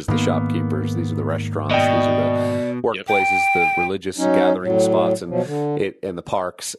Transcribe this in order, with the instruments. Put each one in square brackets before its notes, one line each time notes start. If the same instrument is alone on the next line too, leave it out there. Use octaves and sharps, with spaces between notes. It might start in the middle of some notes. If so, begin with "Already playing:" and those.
[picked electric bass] G#2 D#3 A#3 [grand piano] B3
[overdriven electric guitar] B2 [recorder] D5 [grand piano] D#5 G5
[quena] G5
[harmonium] F#3 C#4 D#4
A2 F#3
B2 F3 F#3
D3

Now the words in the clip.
is the shopkeepers. These are the restaurants. These are the workplaces, the religious gathering spots, and it and the parks.